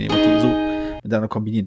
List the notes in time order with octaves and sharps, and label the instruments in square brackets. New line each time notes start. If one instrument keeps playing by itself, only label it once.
[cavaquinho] D#4 G#4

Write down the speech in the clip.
nehmen und die so miteinander kombinieren.